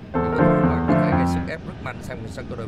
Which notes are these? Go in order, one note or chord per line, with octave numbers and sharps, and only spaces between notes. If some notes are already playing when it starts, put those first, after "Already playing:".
E2 A4 C5
A#4
D3 F3 A3 A4 C5
E2
D3 F3 A3
F2